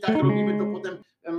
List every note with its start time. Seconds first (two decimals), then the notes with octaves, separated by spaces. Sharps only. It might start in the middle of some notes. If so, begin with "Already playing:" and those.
0.08 A3
0.15 D#4
0.22 C#3
0.29 G#3